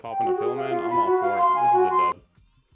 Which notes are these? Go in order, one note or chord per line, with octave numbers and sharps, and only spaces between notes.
G5
F#4
G#4
F5
F4
B5
F#4
F5
C6
G#5
F#4
C6